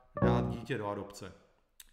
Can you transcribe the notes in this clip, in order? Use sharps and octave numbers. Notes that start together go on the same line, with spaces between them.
D5
B1 B2 C#5